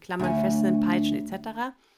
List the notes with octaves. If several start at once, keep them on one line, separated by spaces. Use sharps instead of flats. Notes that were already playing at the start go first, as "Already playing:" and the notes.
D2 C#4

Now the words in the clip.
Klammern Fesseln, Peitschen etc.,